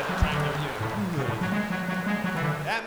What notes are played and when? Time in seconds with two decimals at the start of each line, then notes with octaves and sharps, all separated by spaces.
0.09 F#3
0.21 F#3
0.33 D3
0.81 A2
1.17 C#3
1.28 A2
1.41 F#3
1.52 G#3
1.70 F#3
1.88 F#3
2.06 G#3
2.24 F#3
2.35 E3
2.42 D3